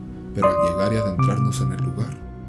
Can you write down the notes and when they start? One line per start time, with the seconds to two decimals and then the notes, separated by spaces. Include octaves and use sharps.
0.42 D5 C6 D#6
1.18 C3 D6